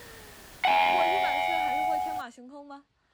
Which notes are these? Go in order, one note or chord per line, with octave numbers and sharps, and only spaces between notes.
F#5 G#5